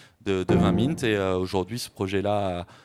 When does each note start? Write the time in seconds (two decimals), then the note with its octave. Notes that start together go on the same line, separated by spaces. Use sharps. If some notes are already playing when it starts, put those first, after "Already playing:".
0.49 G1 F2 A#2 F3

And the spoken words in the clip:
de, de 20 Mint. Et euh, aujourd'hui, ce projet-là